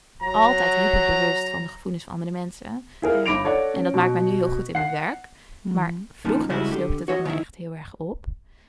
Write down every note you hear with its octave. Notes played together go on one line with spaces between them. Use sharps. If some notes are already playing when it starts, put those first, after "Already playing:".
F#3 A#5
E4 G#4 A#4 F5
G1 B5 D6 A#6 D7 F7
A4 C#5 D5 F#5
C#4
B2 C#6
F#5 C7
F#2 A#2 D#3 F3
C#3 G3 G#3 C#4 E4 F#4
D3 G4
F#4 C#5 D#5
D#3 E4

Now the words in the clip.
altijd hyperbewust van de gevoelens van andere mensen. ja. En dat maakt mij nu heel goed in mijn werk. Maar Mhm. vroeger slurpte dat me echt heel erg op.